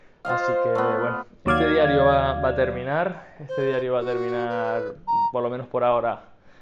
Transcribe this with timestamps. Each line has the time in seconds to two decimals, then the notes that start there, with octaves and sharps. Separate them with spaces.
0.25 F4 C5 D#5 F5
0.75 A3 B3
1.46 D#2 F#3 D5 F5 G#6
3.48 C5
3.99 F#4
4.49 B4
5.07 A#5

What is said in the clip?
Así que bueno, este diario va, va, a terminar, este diario va a terminar por lo menos por ahora